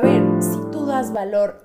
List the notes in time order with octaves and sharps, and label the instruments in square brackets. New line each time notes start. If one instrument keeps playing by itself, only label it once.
[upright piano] A2 G3 D4 [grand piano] F3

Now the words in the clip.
ver, si tú das valor